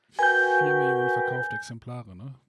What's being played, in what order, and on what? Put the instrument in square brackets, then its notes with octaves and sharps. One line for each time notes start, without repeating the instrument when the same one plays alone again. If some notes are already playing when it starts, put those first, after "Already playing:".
[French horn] F#4 [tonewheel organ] A#4 B4 G5 [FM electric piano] G#5 G6